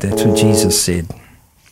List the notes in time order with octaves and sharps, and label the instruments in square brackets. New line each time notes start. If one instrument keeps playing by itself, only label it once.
[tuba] A2 [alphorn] G#4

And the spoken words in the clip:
That's what Jesus said.